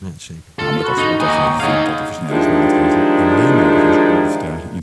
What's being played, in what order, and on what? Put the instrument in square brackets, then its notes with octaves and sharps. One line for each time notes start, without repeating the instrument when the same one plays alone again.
[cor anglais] F4 [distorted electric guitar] A4
[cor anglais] F#4 [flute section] A5 B5 C#6
[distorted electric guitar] D#4
[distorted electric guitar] D#2 G#5 [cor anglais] D#4 [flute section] A#5 C#6 D6
[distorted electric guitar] D#4 F5 [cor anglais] G#4 [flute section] C#5 F#5 A5
[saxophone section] D#3 F3 G3 G#3 D4 E4